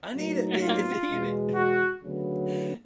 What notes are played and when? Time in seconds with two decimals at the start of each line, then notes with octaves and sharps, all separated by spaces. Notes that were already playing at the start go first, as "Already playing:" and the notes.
0.13 A2 F#3 A#3 D#4
0.61 F4
1.07 E2 B2 G#3
1.54 F#4
2.01 D2 C#3 F#3 B3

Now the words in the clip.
I need it. I need it.